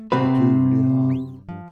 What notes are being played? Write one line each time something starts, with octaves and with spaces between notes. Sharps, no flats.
C3 C4 F#4 B4